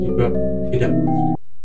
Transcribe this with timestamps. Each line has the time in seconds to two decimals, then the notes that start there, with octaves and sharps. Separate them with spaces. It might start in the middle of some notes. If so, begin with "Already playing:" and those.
Already playing: C2 C3 F#3 C4
0.09 A4
0.35 D#5
0.83 C3 E3 B3 D#4 E5
1.07 G5
1.16 F#5